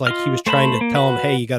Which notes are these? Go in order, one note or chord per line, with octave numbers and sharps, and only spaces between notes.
F4 D#5 F6
A3 C5 A5 B5
A#3
F#4 B4